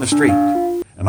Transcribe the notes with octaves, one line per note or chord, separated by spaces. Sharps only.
D4
F5
F4